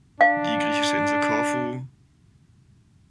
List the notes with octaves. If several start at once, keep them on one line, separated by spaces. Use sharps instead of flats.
D4 F5